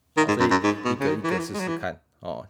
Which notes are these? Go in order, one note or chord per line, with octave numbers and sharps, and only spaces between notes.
D#3
G#2
F#2
F#2
G#2
B2
C#3
D#3
E3
F#3
E3
G#3
F#3
E3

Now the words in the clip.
哦。所以一个一个试试看哦。